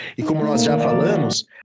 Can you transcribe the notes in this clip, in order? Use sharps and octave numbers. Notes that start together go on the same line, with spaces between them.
D#4
A3
A#3
D#3
D5
F3
F#4